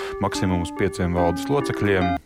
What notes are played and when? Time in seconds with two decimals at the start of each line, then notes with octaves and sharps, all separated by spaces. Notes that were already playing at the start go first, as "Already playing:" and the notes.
Already playing: G4
0.35 D4
0.77 G4
1.18 C#4
1.60 E4 G4
2.01 C#4 F5